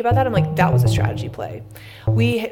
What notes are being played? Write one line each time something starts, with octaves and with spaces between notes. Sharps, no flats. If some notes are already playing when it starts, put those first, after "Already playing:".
G#2
D#3
E3
B2
A2
G#2
A2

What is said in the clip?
about that, I'm like, that was a strategy play. We